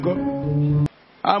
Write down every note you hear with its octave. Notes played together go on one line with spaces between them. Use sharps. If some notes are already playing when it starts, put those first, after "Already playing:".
Already playing: C#3
C#4
D3
D3